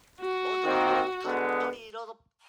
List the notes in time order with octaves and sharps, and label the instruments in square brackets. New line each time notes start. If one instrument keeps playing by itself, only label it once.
[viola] F#4
[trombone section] D#3 A#3 C4
D3 G#3 B3